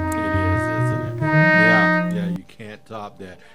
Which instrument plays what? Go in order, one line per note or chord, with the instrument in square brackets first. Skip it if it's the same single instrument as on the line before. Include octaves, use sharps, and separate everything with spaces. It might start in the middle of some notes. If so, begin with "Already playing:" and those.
Already playing: [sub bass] F2 [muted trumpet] D#4
[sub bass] F#2
A#2
B2
A#2
A#2
[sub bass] D3 [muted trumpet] D#4
[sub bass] D#3
F3
F3